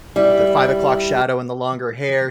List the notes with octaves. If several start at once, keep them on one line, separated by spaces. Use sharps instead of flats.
G3 E4